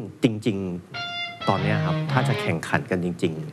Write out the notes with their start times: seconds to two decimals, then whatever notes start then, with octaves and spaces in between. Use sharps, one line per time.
0.95 F5
1.41 E5
1.58 D#3
2.07 C#2
2.30 G#3